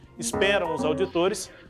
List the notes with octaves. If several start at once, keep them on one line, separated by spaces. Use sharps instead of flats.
A#3
C#2 D#5
B4 A#5 B5
F2 C#5